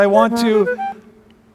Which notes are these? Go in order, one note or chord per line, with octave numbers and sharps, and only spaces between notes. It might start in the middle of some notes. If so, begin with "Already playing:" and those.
C#5
A#3
G#4
B4
G5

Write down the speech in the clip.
I want to